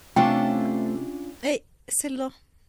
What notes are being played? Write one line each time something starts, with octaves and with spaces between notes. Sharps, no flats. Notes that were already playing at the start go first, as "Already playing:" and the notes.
C3 A3 C#4 D4 F4 A4 C5 G5